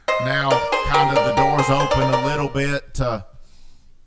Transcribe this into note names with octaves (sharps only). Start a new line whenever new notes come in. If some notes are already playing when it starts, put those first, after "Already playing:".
C5 D#5
A#4 D5
G#4 C5
G4 A#4
A#4 D5
G4 A#4
G#4 C5
G#4 C5
A#4 D5
A#4 D5
A#4 D5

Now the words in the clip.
now kind of the doors open a little bit to